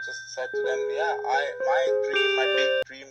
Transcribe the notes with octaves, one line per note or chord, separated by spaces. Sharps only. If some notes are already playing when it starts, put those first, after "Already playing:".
Already playing: G6
G#4
B4
G#4
B4
C5
G#4
G4 G6 D7 F7
D5
C5